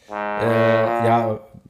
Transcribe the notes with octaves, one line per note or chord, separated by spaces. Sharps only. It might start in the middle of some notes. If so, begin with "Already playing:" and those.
G#2
A2
A#2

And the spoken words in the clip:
Äh, ja,